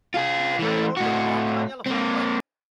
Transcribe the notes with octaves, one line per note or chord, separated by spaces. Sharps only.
F4 G#4
E3 A3
A2 F#4
A#3 C4